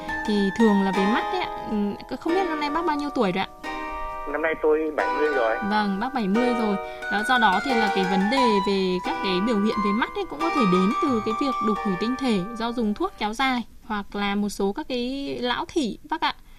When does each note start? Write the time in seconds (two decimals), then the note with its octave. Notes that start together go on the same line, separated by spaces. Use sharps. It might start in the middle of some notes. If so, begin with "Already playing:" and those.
Already playing: D#4 G#4 C5
0.08 A5
0.25 A5
0.60 A#5
0.93 E4 G#4 C5 D#5 A5
2.28 D#4 F#4 A#4 D5
3.64 D#4 G4 C5 A#5
4.99 D#4 G4 B4 B5
5.25 F#5
5.33 G5
6.34 D#4 F#4 A#4 D#5
7.02 F#5
7.19 F#5
7.36 F#5
7.52 F5
7.69 G4 A#4 C#5 F#5
7.87 G5
8.03 G#5
8.20 A5
8.37 B5
9.05 E4 G4 B4
9.72 C6
10.40 E4 G4 A#4 D6
10.57 D#6
10.74 D6
10.91 C#6
11.07 C#6
11.30 D6
11.52 C#6
11.75 G4 A#4 D5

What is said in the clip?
thì thường là về mắt ấy. Ừ, Không biết năm nay bác bao nhiêu tuổi rồi ạ? năm nay tôi 70 rồi Vâng, bác 70 rồi. Đó do đó thì là cái vấn đề về các cái biểu hiện về mắt ấy cũng có thể đến từ cái việc đục thủy tinh thể do dùng thuốc kéo dài hoặc là một số các cái lão thị bác ạ.